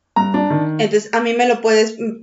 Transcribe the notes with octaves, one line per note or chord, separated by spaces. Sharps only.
G2 A#5
D4
D#3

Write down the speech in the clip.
Entonces, a mí me lo puedes